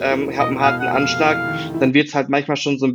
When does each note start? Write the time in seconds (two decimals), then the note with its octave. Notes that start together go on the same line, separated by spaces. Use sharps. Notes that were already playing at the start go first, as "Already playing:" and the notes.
Already playing: E1
0.11 E3
0.39 B2 D#5
0.62 F#5
0.65 B2 F5
0.80 F#5
0.93 F1 F5
1.20 E3
1.47 D#3
1.74 E4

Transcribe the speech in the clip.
ähm, ich habe einen harten Anschlag, dann wird es halt manchmal schon so ein